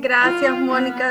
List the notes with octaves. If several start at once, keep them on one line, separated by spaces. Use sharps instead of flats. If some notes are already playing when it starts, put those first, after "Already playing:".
F4
B3